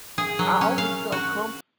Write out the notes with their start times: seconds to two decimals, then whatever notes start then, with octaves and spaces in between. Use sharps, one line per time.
0.18 G#4
0.39 F#3
0.61 C#4
0.78 F5
1.12 F#4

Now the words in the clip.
I always felt com-